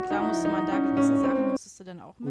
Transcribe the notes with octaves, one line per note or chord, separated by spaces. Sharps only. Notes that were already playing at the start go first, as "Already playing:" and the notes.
Already playing: F#4
D#4
E4
D#4
C#4
C#4
C4